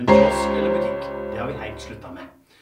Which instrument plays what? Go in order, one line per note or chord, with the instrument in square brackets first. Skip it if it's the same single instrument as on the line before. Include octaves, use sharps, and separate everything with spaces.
[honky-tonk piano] C#2 G4 C5 C#5 A#5 C7